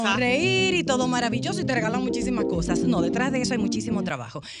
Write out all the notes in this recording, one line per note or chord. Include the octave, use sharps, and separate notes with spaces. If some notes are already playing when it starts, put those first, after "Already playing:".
B2
G3 C4
B2
G3 C4
E3
G#3 B3
E3
G#3 B3
C3
E3 G#3
C3
E3 G#3
G3
C4 E4 G4 A#4
G3
C4 E4 G4 A#4
F3
A#3 C#4 E4 G4
F3
A#3 C#4 E4 G4
G3
A#3 D4
G3
A#3 D4
A2
F#3 A#3